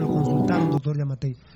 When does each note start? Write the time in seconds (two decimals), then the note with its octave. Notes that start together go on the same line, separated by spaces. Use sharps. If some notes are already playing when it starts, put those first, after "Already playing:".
Already playing: B2 G#3 B3
0.09 B1
0.25 B3
0.40 G2
0.55 E3